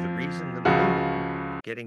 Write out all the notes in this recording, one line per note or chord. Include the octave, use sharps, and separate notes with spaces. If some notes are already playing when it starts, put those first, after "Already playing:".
Already playing: F2 F3
C#2 C#3 F3 F#4